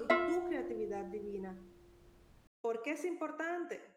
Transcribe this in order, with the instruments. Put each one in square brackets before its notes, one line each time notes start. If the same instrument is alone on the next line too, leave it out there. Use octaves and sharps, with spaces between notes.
[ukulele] F4 E5